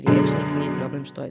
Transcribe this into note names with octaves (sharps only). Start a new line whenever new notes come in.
F#2 B2 D3 F#3 G#3 D4